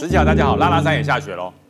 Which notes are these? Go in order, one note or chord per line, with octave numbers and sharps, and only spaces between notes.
D#2
G#3
F#2
D3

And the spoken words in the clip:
石。桥大家好，拉拉山也下雪喽，